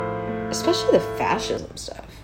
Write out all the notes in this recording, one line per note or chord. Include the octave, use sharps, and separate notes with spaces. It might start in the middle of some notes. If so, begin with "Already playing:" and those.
Already playing: A2 F3 A3 A#4 C5
A3
A3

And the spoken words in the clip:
especially the fascism stuff.